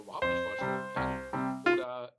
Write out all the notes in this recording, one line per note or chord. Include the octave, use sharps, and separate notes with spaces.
F2 C5
C3 G3 C4
C2
C3 G3 C4
F4